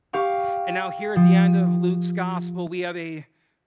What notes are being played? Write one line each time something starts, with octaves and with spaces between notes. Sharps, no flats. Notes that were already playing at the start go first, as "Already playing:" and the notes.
G4 F5 C#6
F3